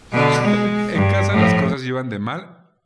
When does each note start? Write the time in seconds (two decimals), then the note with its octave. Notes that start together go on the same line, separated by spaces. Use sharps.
0.12 B2 D3
0.42 G#3
0.94 G2
1.32 A2 F3